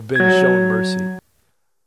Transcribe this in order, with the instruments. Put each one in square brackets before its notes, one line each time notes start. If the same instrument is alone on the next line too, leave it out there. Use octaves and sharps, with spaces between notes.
[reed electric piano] F#3 G#6